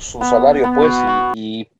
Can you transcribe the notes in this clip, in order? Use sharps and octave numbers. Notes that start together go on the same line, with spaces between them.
B3
B3
F#4
F#4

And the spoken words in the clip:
su salario, pues, y, y,